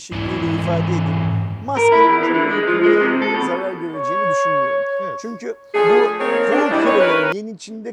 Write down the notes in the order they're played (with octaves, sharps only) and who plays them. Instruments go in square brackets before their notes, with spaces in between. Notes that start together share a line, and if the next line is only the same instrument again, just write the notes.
[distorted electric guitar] G#2 E3
[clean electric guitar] A#4
E4
E2
E3
D3
G#3
F3
G#3
C3
A4
B2
[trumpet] C#5
[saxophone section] F3 A3 D4 G#4
A#3 C4 D#4 A#4 C#5
D4
G2 E3 G3 G#3 D#4 E4
E3 C4 B4 C#5
A#4 B4